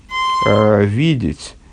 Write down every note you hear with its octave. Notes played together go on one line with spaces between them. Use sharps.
C6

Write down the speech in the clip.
видеть